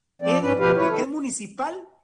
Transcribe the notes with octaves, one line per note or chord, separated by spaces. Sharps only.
F3 C4 D5
G#2 C#4 B4
D2 B2 F3 G4 B4 F5
E4 B4 C#5
D#3 A4